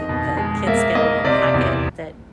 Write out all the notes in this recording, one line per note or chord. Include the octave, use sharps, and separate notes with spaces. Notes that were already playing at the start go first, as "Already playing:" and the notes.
Already playing: F2 D#3 D#5
B2
G#3
A#3 E5
A#3 D#5
C3 D5
E2